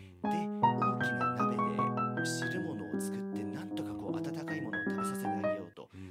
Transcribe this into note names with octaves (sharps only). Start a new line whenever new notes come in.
G#3 G#5
B2 A#5
D#6
B2 G6
E6
G#3 D#6
C#6
B2 C#6
E6
E3 G6
G#6
G#2
G3
G#2
G#2
E3
G#2 A#6
G#6
G3
E6
G#2 G5
D#5